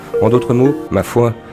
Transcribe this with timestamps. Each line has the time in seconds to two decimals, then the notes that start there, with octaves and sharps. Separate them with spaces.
0.14 A#4
0.34 F4
0.65 D#4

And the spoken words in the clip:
En d'autres mots, ma foi,